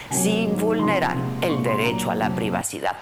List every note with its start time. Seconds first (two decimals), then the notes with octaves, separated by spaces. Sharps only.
0.10 C#2 C3 F#3 A#3 G#5
0.44 G#2 D#3 F#3 A#3
0.79 C#2 C3 F3 C6
1.14 C2 A#2 G#3
1.49 C2 A#2 G#3 C#6
1.66 C6
1.83 A#2 F#3 A#3 A#5
2.17 F2 C3 F#3 A#3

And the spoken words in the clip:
sin vulnerar el derecho a la privacidad.